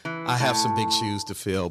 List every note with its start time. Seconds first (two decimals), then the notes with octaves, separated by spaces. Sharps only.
0.05 E3
0.40 A2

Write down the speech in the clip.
I have some big shoes to fill.